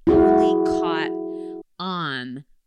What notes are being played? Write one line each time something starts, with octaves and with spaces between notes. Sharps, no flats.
E4 F#4 G#4